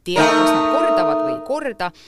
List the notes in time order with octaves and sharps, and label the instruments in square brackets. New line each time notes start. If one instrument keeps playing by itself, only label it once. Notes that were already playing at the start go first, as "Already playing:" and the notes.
[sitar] A3 D#4 A#4